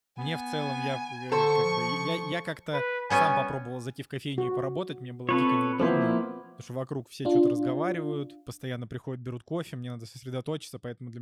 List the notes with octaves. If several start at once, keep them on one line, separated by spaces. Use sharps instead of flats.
B3 G#5
D3 A4 C5 C#6
F3
B4
G3 B3 C#4 G#5
F#4
C4 F4 A4 B4 C#5
F3 A#3 B3 E4 F4 C5
D4 F4